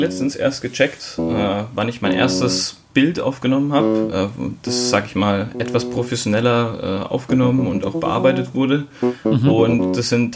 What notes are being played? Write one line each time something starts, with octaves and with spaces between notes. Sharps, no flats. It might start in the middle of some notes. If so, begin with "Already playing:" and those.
Already playing: F#2
E2
F#2
A2
B2
B2
E2
F#2
F#2
F#2
G2
E3
E3
F#3
B2
A2
F#2
F#2
E2
F#2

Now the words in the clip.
letztens erst gecheckt, äh, wann ich mein erstes Bild aufgenommen habe. Äh, das, sag ich mal, etwas professioneller äh, aufgenommen und auch bearbeitet wurde. Und das sind